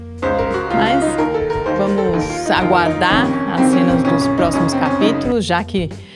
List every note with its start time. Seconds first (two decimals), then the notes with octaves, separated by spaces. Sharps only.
0.22 C#2 C#3 C5
0.39 A#4
0.54 F#4
0.70 C#2 C#3 F4
0.86 F4
1.02 D#4
1.18 D#2 D#3 A#4
1.34 A4
1.50 A#4
1.66 D#2 D#3 C5
1.98 A4
2.13 D#2 D#3
2.30 F4
2.46 D#4
2.61 D#2 D#3 F4
2.85 D#4
3.10 F2 C3 D#3 C#4
3.33 C#4
3.57 F2 C3 D#3 C4
3.73 C#4
3.90 C4
4.05 F#2 C#3 C#4
4.22 C#4
4.38 D#4
4.53 F#2 C#3 C#4
4.73 C4
4.86 C#4
5.01 F#2 C#3 D#4